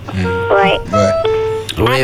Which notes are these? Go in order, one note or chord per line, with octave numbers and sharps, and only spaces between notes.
A#4
E5
A4